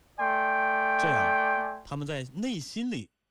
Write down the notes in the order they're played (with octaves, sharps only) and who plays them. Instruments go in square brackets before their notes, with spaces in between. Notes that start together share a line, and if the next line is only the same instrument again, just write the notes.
[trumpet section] A3 D5 G5 G#5 C6